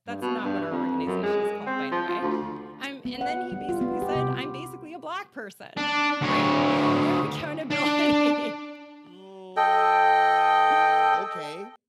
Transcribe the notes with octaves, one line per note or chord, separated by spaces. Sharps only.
G2
B2
G2
F2
F#2
G#3
C4
F3
F4
D2
B3
F#5
G3
F4
B3
G4
C3
D4
D2 C#5
D4
A4 D#5 G5